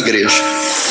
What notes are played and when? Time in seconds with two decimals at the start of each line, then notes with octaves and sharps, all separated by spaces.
0.25 C#4 D#4 C#5 A5 E6 F6